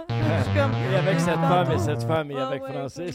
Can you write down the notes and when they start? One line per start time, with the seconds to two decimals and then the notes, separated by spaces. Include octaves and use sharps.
0.09 A#2
0.22 A2
0.34 G2
0.46 G2
0.59 A2
0.72 A#2
0.85 C3
0.97 D3
1.10 E3
1.23 F3
1.34 E3
1.48 D3
1.61 C3
1.73 G2
1.84 A#2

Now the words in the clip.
là. Je suis comme. Et avec cette femme et cette femme et Ah avec ouais, Francis.